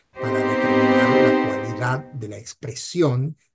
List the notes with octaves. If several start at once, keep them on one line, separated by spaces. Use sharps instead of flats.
B3 C4 D#4 G4 C5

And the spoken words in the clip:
Para determinar la cualidad de la expresión